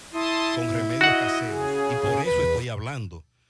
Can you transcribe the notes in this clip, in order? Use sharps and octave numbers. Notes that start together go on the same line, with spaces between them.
E4 A5 C6 D#6
B2
F#4 D#5 F#5
C#3 G#4
E2 B4